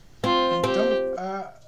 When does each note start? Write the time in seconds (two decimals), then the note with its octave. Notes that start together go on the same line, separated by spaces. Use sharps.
0.24 C4 F4
0.64 C4 G4